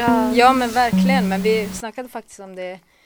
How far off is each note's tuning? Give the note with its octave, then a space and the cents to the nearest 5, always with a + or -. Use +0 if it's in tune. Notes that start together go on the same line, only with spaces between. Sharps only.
B3 +0
F#3 +25